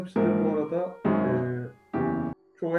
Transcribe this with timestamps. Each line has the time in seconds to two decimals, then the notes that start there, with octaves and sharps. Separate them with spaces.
0.16 A#1 G#2 F3 A#4
1.04 G#1 F#2 D#3 G#3 C4 G#4
1.93 F#1 E2 C#3 E3 G4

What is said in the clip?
hepsi de bu arada e, çoğu